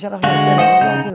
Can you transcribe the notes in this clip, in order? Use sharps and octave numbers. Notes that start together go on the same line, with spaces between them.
D3 G#3 F#4 F5 F#6
C5 D#5 F#5 D#6
C#3 D#4 G6